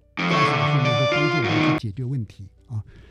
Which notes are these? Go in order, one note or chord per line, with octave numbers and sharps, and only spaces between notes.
F2
A4 C#5
D3
D5
F4
F#2 D#3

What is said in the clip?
扎实的训练会帮助我们去解决问题啊。